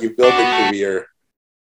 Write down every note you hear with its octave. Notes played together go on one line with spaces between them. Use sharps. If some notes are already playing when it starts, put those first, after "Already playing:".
D4 F#4
B3
A3